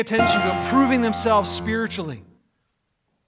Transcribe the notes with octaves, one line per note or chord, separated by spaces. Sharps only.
F2 F4 F5